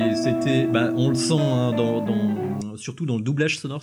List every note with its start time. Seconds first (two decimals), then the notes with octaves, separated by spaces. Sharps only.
0.01 B2 E4 E5
0.24 E4 E5
0.35 B2
0.47 E4 E5
0.69 B2
1.04 B2
1.37 F3 D#4 D#5
1.72 E2 D4 D5
2.06 F3 G#3 G#4
2.29 G4
2.36 F#4
2.41 C#3 G3 G4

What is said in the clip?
c'était, bah, on le sent hein, dans, dans, surtout dans le doublage sonore.